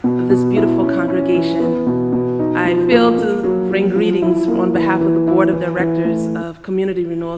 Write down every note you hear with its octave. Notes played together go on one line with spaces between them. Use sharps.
B2
B2
E4
C#4
C#4
E3
B3
B2
B2
D#4
F3
A#3
A#3
F#3
F#3
F3
E4
A#3
E3
E3
E4
E3
E3
A3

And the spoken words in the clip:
of this beautiful congregation. I failed to bring greetings on behalf of the Board of Directors of Community Renewal